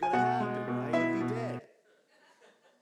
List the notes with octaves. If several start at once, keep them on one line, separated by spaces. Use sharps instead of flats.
G#5
B2 F#4 F#5
G#3
B2
B3 E4 E5
B2